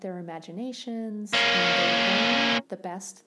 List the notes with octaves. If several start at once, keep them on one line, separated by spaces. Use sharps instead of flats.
A#3 C#4